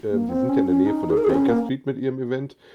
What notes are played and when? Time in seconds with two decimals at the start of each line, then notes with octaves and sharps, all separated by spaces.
0.12 A#3
0.29 C4
0.49 C#4
0.67 C#4
0.86 D#4
1.10 G#4
1.17 A#4
1.24 G#4
1.30 C4
1.34 C#4
1.48 A#3